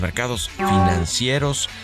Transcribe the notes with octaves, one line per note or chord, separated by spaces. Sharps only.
G3 F#4 G5